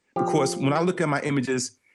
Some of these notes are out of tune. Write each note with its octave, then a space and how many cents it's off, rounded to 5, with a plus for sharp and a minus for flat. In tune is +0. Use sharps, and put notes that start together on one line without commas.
F3 +0 G4 +15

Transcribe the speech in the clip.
Because when I look at my images,